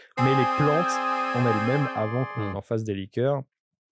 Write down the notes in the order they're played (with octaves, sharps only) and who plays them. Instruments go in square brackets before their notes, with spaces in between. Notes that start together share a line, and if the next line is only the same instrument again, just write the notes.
[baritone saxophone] C4 [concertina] G#4 D5 C6 [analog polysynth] G#5 E6 G6 [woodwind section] D#6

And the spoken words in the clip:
mais les plantes en elles-mêmes, avant qu'on mmh. en fasse des liqueurs,